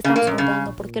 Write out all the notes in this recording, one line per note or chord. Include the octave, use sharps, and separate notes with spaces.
C#3
A#3
F#2
C#3